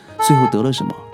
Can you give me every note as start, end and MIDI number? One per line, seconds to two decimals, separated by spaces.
0.19 0.48 69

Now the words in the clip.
最后得了什么？